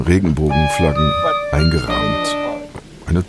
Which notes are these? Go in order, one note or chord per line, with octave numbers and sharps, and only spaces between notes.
D5 G#5
D#6
F6
D4 D#5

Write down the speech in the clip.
Regenbogenflaggen eingerahmt. Eine